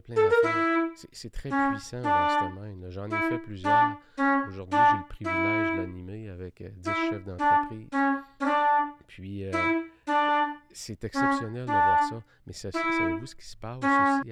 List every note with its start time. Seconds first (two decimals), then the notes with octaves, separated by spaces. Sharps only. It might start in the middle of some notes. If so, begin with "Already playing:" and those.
0.16 A4
0.30 A#4
0.43 E4
1.50 C#4
2.03 D4
3.11 E4
3.64 D4
4.18 C#4
4.71 D4
5.24 E4
6.85 E4
7.39 D4
7.92 C#4
8.40 C#4
8.46 D4
9.53 E4
10.07 D4
11.14 C#4
11.67 D4
12.74 E4
13.82 C#4